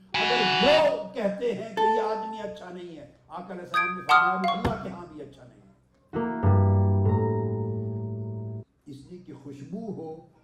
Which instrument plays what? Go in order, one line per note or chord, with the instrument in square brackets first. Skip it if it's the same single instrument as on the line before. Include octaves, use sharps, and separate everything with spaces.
[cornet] F#4 [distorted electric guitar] G#5 B5
[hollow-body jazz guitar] A4
[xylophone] D#6 G6 G#6 D7
F#5 A5 C6 D6 D#6 F6
F5 C#6
[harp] A#3 E4 F#4
G2 G3
A2 A#5